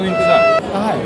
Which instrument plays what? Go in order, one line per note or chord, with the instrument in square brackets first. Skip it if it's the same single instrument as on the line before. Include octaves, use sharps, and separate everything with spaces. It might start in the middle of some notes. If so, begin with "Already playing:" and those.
[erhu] E5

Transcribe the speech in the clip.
är inte där. Aha,